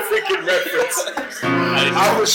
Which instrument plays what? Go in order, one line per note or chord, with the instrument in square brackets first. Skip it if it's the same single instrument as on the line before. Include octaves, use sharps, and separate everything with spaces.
[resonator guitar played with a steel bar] B2 F3 C#4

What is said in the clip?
freaking reference. I was